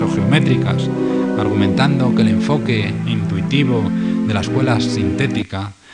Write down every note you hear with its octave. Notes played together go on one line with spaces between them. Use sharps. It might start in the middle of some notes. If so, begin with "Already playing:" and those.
Already playing: C3 E3 G3 C4 E4
G3 C4 D#4 F#4 B4
F3 A3 C#4
A2 E3 G3
F3 A3 C4
A#2 G3 B3 D#4 G4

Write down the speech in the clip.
o geométricas, argumentando que el enfoque intuitivo de la escuela sintética